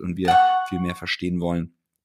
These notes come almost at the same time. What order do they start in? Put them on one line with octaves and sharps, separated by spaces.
A5 F#5 C#6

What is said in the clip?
und wir viel mehr verstehen wollen,